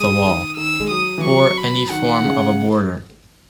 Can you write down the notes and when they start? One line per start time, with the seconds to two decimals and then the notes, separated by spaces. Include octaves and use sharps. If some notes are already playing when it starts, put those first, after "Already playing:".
Already playing: G#3 D#6
0.24 D#3
0.57 D#3 E6
0.80 G#3
0.90 F#3 D#6
1.18 E3
1.24 F#3 C#6
1.57 B5
1.90 D#3 F#5
2.24 C#3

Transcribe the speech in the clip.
the wall, or any form of a border.